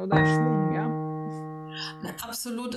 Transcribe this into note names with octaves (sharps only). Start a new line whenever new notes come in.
D#3 A#6